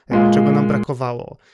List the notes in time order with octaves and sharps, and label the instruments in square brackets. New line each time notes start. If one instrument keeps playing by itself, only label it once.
[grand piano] A#2 G#3 F4